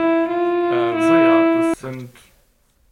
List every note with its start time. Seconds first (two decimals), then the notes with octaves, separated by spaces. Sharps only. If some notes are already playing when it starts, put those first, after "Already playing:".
Already playing: E4
0.30 F4
0.96 E4